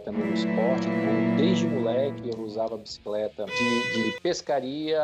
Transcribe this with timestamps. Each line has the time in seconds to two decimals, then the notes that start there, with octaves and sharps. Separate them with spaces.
0.13 A#2 E3 F#3 A3 A#3 E4
3.49 B4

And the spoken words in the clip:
também um esporte. Então, desde moleque eu usava a bicicleta de, de pescaria